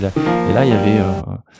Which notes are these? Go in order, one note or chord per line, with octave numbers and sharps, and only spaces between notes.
D#3
F3 A#3
G3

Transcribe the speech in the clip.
là, et là il y avait euh,